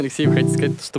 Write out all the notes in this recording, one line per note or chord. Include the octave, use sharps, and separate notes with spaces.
A#2 D3 F3 E4 G4